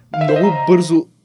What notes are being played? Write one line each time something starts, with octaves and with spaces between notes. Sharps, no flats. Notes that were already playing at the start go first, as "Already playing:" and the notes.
F5
E5
C5
D#5
A#5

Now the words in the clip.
много бързо